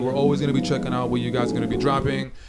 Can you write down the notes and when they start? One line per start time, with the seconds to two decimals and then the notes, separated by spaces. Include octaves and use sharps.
0.08 D#3 G3 B3
0.24 F#2
0.40 D#3 G3 B3
0.56 F3
0.72 G#3 B3
0.89 F3
1.05 G#3 B3
1.21 F3
1.36 A3 C#4 F#4
1.53 F3
1.69 A3 C#4 F#4
1.85 E3
2.01 G3 C4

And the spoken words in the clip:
We're always gonna be checking out what you guys are gonna be dropping,